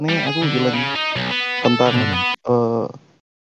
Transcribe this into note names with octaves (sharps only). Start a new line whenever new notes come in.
G3
G#4
D3
C#3
D#4
B1
B3
A4
D3
B3